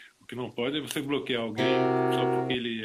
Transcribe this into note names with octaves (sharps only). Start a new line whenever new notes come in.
C3 E4 F#4 A#4 G5